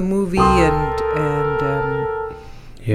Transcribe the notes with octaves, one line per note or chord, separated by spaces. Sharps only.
C2 A4 A#4 G5 C6 D#6